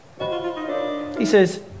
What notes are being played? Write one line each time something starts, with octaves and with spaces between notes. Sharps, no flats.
F#4 C5 D#5 F#5 B5
F4
F4
D#4
D4 A#4 C#5 F5
D#4 F#4 B4 E5